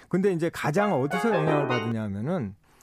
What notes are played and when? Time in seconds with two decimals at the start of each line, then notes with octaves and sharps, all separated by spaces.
0.78 C#5 F5
1.11 G#4 C#5 F5 F#5
1.31 G4 C5 D#5 G#5 A5
1.47 D4 E4 F#4 A4 D#5 G5
1.70 A4 F#5 A#5 C6 D#6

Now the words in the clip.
근데 이제 가장 어디서 영향을 받으냐 하면은